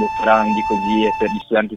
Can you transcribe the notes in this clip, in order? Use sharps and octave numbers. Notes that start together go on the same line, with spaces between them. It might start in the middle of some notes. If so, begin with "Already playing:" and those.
Already playing: A5
A5